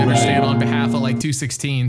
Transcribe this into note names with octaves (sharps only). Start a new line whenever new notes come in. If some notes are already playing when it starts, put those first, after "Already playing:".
Already playing: C3 G3 G#5
F5
A#2 G#3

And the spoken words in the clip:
understand Right. on behalf of like 216.